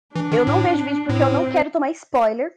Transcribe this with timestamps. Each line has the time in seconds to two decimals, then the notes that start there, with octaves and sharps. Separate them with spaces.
0.16 E3 D4
0.32 D#3
0.47 A2
1.09 A2 C4